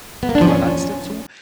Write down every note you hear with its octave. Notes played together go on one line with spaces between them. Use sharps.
B3
A#3
D4
F3
C#4